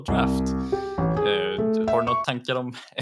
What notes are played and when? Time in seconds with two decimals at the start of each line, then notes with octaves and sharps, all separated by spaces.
0.08 C2
0.72 G4
0.98 A1
1.17 G#4
1.58 A3
1.88 E5
2.07 C#6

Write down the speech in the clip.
draft. Uh, har du några tankar om